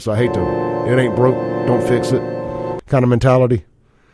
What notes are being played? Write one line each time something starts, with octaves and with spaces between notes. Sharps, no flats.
E2 A#2 D3 F#3 C5 A5